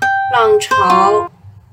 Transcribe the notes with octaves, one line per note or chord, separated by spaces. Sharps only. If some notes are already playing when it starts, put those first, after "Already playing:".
G5
C5
F4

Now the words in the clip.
浪潮，